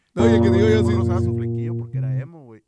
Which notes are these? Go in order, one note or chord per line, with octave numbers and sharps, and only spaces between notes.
F#2 A#2
C3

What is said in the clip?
No, Y el que digo yo el sí, usaba sí. su flequillo porque era emo, güey.